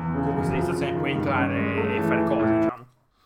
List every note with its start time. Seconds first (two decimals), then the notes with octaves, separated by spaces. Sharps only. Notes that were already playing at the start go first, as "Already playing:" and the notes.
Already playing: E2
0.14 C#3
0.34 F#2
0.55 F3
0.76 C#3
0.95 D#3
1.16 G2
1.37 C#4
1.57 G#3
1.77 A3
1.98 E3
2.18 E3
2.39 A2